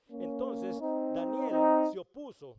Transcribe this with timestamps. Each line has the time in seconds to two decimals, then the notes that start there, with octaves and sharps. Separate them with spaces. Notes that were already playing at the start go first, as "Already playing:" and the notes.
0.10 A#3 C#4
0.80 C4 D#4
1.50 C4 D#4